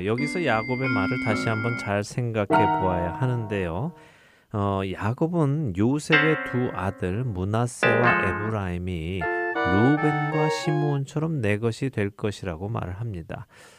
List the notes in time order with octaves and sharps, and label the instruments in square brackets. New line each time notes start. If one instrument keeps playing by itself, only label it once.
[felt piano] B3 D4 [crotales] C7
[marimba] C4 [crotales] F6 C#7
[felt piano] G#1 E6
[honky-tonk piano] D#3 E5 F#5 A#5 F6
[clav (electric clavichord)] C4 C#4 C5 F#5 A5 A#5
A#1 G#3 G4 A5
F3 G#3 A4
[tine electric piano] F4 A4 F5 [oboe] A5
[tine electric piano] E4 A#4 B5 [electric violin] D5 [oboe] F#5
[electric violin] D#4 F#5 [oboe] A4 [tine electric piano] G5
[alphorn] A#4 [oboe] C#5 [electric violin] A#5
[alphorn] F4 [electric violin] G#5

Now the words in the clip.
예, 여기서 야곱의 말을 다시 한번 잘 생각해 보아야 하는데요. 어, 야곱은 요셉의 두 아들 문하세와 에브라임이 루벤과 시므온처럼 내 것이 될 것이라고 말을 합니다.